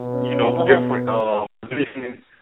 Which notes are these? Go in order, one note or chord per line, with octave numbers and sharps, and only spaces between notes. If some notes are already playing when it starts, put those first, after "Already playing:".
Already playing: B2
C#4
C#4
C4
B3